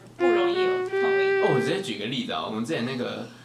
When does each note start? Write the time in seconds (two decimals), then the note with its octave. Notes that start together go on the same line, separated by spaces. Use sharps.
0.20 F4
0.56 F#4
0.91 G4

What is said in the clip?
不容易有同意。哦，我直接举个例子啊，我们之前那个